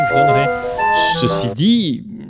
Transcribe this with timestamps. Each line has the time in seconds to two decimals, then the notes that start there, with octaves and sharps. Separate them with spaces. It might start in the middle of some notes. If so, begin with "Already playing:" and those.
Already playing: F5
0.09 E2
0.26 G#3
0.44 B3
0.61 B2
0.78 G#3 A5
0.95 E3
1.12 E3
1.29 G2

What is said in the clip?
que je donnerais. Ceci dit,